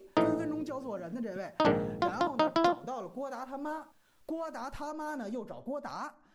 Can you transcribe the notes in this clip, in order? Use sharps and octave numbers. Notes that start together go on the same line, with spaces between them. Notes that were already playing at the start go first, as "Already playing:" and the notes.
A#1 A2 E3 D#4
D#4
A#1 G#2 D#3 D4
F4
F4
D#4
E4
F4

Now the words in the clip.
分分钟教错人的这位，然后呢找到了郭达他妈，郭达他妈呢又找郭达。